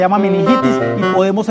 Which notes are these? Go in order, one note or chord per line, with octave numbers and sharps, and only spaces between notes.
G3
C4
C3
A#2
F#3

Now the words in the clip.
llama meningitis, y podemos